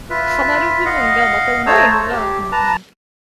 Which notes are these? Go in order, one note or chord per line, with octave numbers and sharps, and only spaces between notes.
F4 B4 E5
D#5 F5 F#5
A3 C5 C#5 A5 A#5 E6
E6
G4
B4 A5 A#5